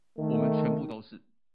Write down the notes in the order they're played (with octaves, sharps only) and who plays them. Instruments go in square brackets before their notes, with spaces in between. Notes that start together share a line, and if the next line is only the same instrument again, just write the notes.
[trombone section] D#3 A3